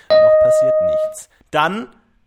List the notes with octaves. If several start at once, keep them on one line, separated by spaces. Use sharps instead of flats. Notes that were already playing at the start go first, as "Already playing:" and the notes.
D#5